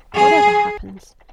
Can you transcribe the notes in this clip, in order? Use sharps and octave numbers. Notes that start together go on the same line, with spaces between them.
G#4